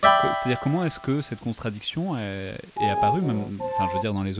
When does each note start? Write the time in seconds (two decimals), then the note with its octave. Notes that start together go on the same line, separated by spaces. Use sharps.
0.03 D5 E5 G5 B5
2.78 C2 B2 G#4 G#5
3.20 G#2 B2 F#3
3.61 C5 A5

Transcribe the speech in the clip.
C'est-à-dire comment est-ce que cette contradiction est, apparue, même, enfin je veux dire dans les